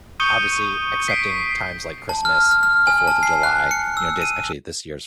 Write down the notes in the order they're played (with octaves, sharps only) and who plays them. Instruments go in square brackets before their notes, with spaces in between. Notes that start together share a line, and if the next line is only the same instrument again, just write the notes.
[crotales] C#6 D#6 G6 C#7 D#7 G7
B6 C7 D7
[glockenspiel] A5
F6
F6
F6
G#5
A5
C7
F#6
C#7
E6
D#7